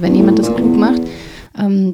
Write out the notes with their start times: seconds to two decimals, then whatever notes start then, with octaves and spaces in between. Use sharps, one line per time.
0.06 E2
0.18 A2
0.30 A2
0.42 A#2
0.54 E2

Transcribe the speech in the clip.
Wenn jemand das klug macht, ähm,